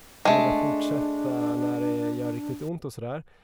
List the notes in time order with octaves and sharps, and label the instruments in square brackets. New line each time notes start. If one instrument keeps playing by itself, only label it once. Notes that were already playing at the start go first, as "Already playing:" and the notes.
[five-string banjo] G#3 A3 [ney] D4